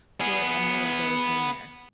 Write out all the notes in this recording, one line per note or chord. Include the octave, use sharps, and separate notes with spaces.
B3 G#4